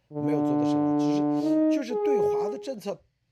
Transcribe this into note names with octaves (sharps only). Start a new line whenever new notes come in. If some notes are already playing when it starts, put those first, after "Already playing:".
D3
D#4
G#4